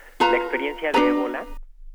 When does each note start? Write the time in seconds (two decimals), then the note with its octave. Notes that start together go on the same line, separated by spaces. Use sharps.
0.20 F4 B4 A#5
0.94 D4 G#4 B4 A#5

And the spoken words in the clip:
la experiencia de ébola,